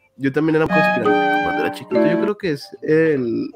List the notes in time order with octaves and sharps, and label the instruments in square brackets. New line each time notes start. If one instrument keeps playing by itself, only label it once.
[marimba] F#3 [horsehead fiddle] D#5 G#5
[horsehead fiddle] D4 G5 [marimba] G#4 D#6
[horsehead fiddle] A3 E4 [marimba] F#4 D5